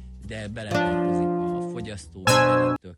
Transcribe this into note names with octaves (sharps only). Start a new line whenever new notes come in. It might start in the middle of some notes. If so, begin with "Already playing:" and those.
F3 D4 F4
B2 D4 C5 G#5 E6